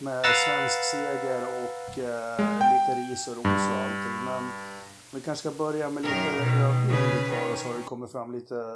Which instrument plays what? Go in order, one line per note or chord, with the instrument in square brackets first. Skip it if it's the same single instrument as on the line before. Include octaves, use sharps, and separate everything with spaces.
[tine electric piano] B4 F5 F#5 A#5 E6 A6
[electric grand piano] G#3
G5
G2
[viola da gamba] F#2 D#3 A#4
B2 D#3
C#3 G#4 B4
D#3 C#4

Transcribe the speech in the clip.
med svensk seger och eh, lite ris och ros och allting. Men vi kanske ska börja med lite övrig Indycar och så har det kommit fram lite